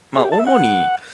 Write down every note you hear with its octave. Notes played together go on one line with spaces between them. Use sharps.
G#4
G4
A5
E5
F#5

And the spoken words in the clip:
まあ、主に、